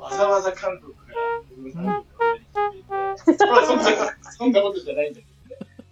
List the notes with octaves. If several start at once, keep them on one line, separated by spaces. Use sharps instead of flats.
G4
A#4
G#4
A#4
G#4
G4
D#4